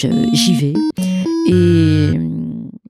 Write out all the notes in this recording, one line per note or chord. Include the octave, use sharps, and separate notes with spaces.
A#3
D#4
F#3
E4
G2